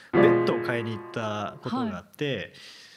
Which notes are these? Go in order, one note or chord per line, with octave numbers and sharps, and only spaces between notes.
B2 F3 G#3 D5